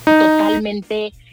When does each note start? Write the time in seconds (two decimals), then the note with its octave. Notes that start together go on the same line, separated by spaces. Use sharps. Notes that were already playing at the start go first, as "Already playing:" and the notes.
0.07 D#4